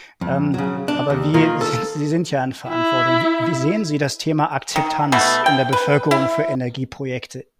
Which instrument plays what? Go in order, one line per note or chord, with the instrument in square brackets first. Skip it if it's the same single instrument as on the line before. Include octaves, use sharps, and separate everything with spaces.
[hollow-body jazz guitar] F2
C#3 F#3
D4
D#2
D#3 A#3 F4
A4
[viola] E4
[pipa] D#3
B2 A3 B4
G5
B4
E4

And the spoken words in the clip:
Ähm, aber wie, Sie sind ja in Verantwortung. Wie, wie sehen Sie das Thema Akzeptanz in der Bevölkerung für Energieprojekte?